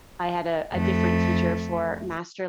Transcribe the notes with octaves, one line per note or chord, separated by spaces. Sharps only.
F2 A3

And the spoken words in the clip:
I had a, a, different teacher for master